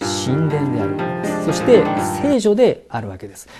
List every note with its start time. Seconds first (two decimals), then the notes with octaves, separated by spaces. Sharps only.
0.01 G2 A#2
0.26 D#3 G3
0.50 G2 D3
0.75 D#3 G3
0.99 C3 F3
1.24 G#3 D4
1.48 A#2 F3
1.60 A#2
1.72 D3 G#3 D4
1.85 D#3
1.97 G2 A#2